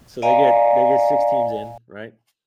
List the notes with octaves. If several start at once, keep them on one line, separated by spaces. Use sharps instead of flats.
D5 D#5 F5 G#5 A#5